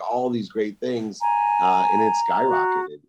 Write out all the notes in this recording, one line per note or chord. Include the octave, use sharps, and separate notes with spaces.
G#5 A#5
F#4